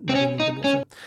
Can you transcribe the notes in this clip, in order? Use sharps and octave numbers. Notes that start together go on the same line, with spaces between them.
C4
C#4
D#4
C#4